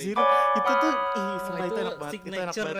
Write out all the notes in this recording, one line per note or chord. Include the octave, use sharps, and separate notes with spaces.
C#5 D5 F#5 G#5 B5 D6
C#5 F#5 B5 D#6 F6